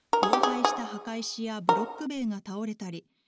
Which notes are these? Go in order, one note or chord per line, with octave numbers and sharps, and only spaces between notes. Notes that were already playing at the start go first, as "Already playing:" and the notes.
A#4
G#4
G4
G#4
G#4
A#4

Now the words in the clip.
荒廃した墓石やブロック塀が倒れたり、